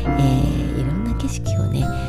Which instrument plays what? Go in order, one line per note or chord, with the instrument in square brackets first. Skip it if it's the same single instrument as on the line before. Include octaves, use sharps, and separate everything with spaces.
[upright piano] F#1 F2 D3 F3 F5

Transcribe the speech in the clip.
えー、いろんな式をね